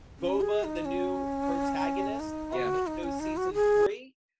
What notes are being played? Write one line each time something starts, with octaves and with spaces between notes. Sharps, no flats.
C#4
G#4
D#4
C#4
D#4
F#4
D#4
C#4
D#4
F#4
G#4